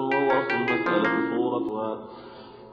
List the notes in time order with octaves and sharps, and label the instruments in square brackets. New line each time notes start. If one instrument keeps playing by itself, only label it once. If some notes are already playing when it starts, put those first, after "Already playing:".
Already playing: [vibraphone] F4
[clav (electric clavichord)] G4 [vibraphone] G#4
[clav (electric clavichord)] C#4 [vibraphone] A#4
[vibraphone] F4 [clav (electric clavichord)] G4
[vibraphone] F4
[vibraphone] E4 [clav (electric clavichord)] G#4
[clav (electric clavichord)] F3 [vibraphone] E4
[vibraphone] C#4
[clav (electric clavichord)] A#3 [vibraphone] E4
[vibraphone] F4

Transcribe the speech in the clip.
وهو أصل المسألة صورتها.